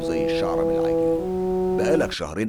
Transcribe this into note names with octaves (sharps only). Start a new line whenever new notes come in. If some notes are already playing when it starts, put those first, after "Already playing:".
Already playing: E3
F#3